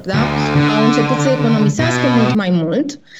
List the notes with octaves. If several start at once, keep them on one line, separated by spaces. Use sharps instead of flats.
D2
D3
B2